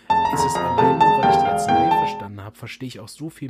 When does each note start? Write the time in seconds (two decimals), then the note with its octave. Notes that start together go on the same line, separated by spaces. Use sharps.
0.10 F1 A5
0.25 A#5
0.33 E2 D3
0.40 A#5
0.55 F2 A#5
0.78 C3 F3 A3 A5
1.01 E1 A5
1.23 E2 D3 G3 A#3 G5
1.45 E1 F5
1.69 E2 E3 A#3 G5
1.91 E1 A5